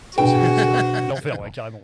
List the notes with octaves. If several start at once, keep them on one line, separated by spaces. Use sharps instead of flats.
B2 D4 F#4 G#4 B4 G5